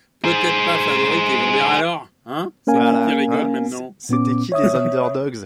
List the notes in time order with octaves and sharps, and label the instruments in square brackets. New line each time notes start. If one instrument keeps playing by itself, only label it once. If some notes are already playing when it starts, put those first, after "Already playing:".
[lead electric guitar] G#4 C5
[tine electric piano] A#3 C#4 A#4 F5 G#5
A#2 B3 C#4 D6
C#5 E5 D#6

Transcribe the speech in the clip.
peut-être pas favorite et ils vont dire alors, hein C'est Voilà, qui qui rigole hein, maintenant? C'était qui les underdogs?